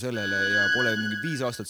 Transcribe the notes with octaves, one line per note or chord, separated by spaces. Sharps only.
F#6 G#6